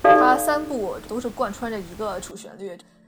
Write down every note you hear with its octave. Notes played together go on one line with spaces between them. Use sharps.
D#4 G4 A4 D5 F5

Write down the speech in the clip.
他三部都是贯穿着一个主旋律，